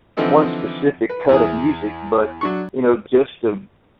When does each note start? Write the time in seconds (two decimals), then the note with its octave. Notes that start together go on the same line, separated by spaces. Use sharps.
0.17 D3 E3 F3 C4 D#4 E4
1.09 B4
1.29 E2 E4 G#4 D#6
2.41 F#3 D4 C#6